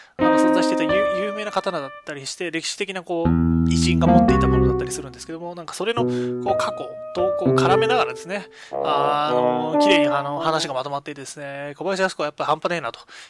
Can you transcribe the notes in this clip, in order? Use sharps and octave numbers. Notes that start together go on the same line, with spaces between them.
C4 D#4
D5
E2
C2 F3 A#3
C2 C3 F#4
F#4
B2
D#5
D5
C3
A4
C#2
B2
D4
E3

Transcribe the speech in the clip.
あの存在していた有名な刀だったりして、歴史的なこう、偉人が持っていたものだったりするんですけども、なんかそれの、こう、過去と、こう、絡めながらですね、あの、綺麗にあの、話がまとまっていてですね、小林康子はやっぱ半端ねえな、と